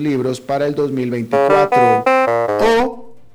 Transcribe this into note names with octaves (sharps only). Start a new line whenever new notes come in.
C#3
G3
B3
C4
A#2
G#2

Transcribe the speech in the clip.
libros para el 2024 o